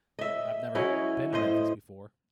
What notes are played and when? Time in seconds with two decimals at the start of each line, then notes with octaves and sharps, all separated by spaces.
0.19 D#5 E5
0.75 F#3 C#4 E4 D#5
1.33 A2 C5 D#5